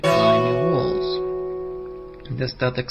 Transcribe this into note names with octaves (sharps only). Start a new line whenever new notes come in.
E3 F#4 C#5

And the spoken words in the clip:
grimy walls, достаток